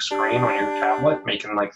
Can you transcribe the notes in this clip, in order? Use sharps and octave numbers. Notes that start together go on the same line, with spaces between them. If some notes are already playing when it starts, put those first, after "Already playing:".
D4 G4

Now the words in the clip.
screen on your tablet, making like